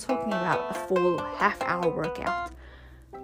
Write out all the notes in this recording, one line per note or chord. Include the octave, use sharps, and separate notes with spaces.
E3
A3
B3
F3
C5
D4
F3
C4
B3
B3
F4